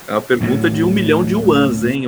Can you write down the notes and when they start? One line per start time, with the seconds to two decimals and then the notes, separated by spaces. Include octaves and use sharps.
0.41 D2 A2 F#3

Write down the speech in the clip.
É uma pergunta de um milhão de yuans, hein,